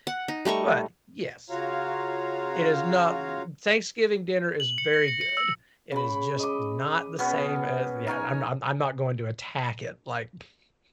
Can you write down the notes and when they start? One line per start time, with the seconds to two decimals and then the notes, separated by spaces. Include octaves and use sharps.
0.07 F#5
0.28 D#4
0.45 G3 A3 D#4 C#6
1.50 C#3 F4 F#4 C#5 F5 A#5
4.60 F#7
4.78 C#7
4.93 A#6
5.08 C#7
5.21 C#7
5.37 E6
5.92 C#3 B5
6.39 D#5 D6
7.19 B2 B3 C#4
8.07 D#4 A#4 C#5 G#5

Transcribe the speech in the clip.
but yes, it is not. Thanksgiving dinner is very good. It is just not the same as yeah. I'm I'm, I'm not going to attack it like.